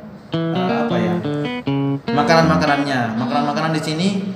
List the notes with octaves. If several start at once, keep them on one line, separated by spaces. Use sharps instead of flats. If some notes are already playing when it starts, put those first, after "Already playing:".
E3
F#3
A#3
F3
D3
B3
C#3
A#3
F2
C#4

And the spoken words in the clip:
eh, apa ya? Makanan makanannya makanan makanan di sini